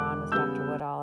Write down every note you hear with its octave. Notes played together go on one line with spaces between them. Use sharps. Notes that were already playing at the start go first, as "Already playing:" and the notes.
Already playing: E1 D6 F#6
E2 C#3 G3 B3 E6 G6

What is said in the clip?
on with Dr. Woodall